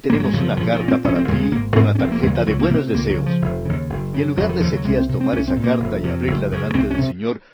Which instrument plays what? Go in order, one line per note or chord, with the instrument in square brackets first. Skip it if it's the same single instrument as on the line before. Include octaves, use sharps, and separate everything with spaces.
[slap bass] G#1 A#3
F#3
G#3
F#2 C#3 F#3
F3
A#1 F3
D#3
A#2
C4
F1 C#4
C4
D#2 C#3 G#3
G#3
G#1 A#3
G#2 C4
C#4
F1 C4
A#3
D#2 C#3 G#3
F3
C#2 F#3
A#3
C3 A#3
C#2 A#3
F#3
C#3
F3
F1
D#2 C#3
F#1
F#2 C#3
F1 F#3
D#3
D#2 C#3 F3
F#3
C2 G#3
C4
C3
C4
C2 C#4
C4
A#2
A#3
F1
F2 C3
F#1
F#2 C#3
C2 C4
C#4
C3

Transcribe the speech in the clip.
tenemos una carta para ti, una tarjeta de buenos deseos. Y en lugar de Ezequías tomar esa carta y abrirla delante del Señor,